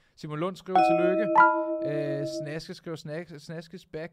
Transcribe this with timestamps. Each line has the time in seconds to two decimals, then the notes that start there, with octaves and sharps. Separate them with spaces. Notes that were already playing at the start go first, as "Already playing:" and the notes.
0.75 E4 D#5 F#5
1.36 A5 B5 F6